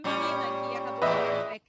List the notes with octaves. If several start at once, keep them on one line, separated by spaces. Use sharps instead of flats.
A2 G3 C#4
E2 A2 B4 D#5 E5